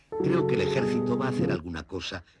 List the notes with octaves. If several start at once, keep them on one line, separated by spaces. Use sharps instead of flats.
A4
C#3 F#3 G#4
A4
G#4
A4
B2 G3 G#4
C#3 F3